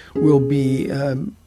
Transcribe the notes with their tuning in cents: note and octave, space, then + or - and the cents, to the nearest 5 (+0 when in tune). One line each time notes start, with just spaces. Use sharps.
C#4 +0 G#4 +0